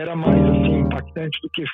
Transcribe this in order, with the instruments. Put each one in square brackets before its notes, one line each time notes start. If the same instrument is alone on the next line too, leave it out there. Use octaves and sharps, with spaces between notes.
[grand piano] D#2 C#3 G3